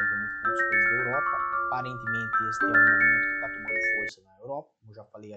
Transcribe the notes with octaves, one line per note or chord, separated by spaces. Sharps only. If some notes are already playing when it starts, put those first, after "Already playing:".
Already playing: D4 F6 G6 A6 A#6
F4 C#5 E6 G6
G6 A#6
A6 C#7
F6 A6
E6 G6
D6 F6
C#6 E6
C#6 E6
F4 C#5 D6 F6
F6 A6
E6 G6
D4 G4 D5 E6 G6
F6 A6
G6 A#6
A6 C#7
F4 A4 C#5 C#7
A#6
A6 C#7